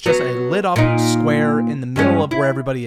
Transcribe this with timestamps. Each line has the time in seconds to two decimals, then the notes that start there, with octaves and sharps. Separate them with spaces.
0.06 F#3 B3
0.76 A#2 D#4
1.96 G2 G#3 C#4
2.31 E4